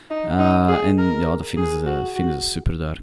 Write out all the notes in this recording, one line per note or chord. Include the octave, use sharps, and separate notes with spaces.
D#4
D#4
G#4
A#4
G#4
F#4
F#4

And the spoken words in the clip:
Uh, en ja, dat vinden ze, vinden ze super daar.